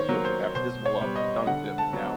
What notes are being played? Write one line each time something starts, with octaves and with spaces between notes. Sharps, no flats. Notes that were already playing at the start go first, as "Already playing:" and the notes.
Already playing: D#3 C5 C#5
F#3 A#3
C5
B2 C5
C#5
G3 B3
D#5
D3 F#5
A5
F#3 B3 D4